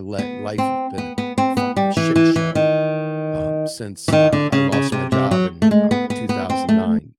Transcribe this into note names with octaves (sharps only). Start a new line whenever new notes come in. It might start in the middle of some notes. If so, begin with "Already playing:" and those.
B3
C4
B3
B3
C4
B3
G3
E3
E3
E3
D#3
E3
D#3
D3
C#3
C#3
C3
C3
F#3
A3
G#3
B3
B3
B3
C4
A3